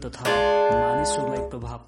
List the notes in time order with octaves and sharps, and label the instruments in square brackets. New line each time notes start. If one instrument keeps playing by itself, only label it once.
[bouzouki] G#3 D4 F4